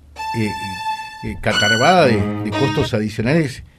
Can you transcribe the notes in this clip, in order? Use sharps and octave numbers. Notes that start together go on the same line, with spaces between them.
A5
F#6
G#2
D#4